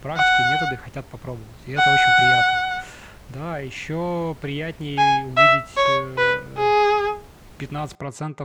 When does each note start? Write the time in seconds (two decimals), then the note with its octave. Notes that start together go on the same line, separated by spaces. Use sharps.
0.16 F#5
1.78 F#5
4.98 G#5
5.37 E5
5.77 C#5
6.18 B4
6.57 G#4